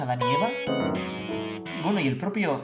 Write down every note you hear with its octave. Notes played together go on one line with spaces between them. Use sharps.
C#4 B4
C#3 E3 A3 C4 C5 D#5 F#5
F#2 A2 D#3
G#2 F#3
E4 A4
E2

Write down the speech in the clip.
Adán y Eva, y bueno, y el propio,